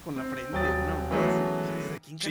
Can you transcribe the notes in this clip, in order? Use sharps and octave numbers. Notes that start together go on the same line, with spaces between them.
C4
D#1 F#3 G5 D#6 A6
E3 F#3 G#3 A3 B3 C#4